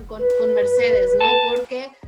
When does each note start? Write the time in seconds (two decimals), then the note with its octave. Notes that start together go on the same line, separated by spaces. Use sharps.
0.19 B4
1.21 A5